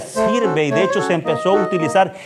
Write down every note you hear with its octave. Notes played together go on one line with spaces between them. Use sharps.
A3 C5
C#4 F#4 A4
A3 C#5
C5
C#5
C#4 F#4 A4
A#3 D#5
D#4 F#4 A4
A#3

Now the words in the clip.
sirve y de hecho se empezó a utilizar